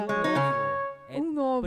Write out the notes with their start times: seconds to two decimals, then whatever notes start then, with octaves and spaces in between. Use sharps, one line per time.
0.09 G#3 C#5
0.24 D#4
0.35 C#3 C#4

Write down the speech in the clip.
de um novo. É, Um novo.